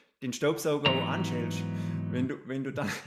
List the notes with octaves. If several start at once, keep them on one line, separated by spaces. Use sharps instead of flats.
G#2 E3 F#3 B3 D#4 A#5